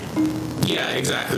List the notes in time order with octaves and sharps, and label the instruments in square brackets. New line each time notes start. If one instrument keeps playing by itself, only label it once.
[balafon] D#4